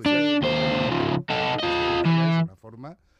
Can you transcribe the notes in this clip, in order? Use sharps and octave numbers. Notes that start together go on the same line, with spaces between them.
D4
D#2 C5
C#3 F3
D#4 A4
F4 D#5
E3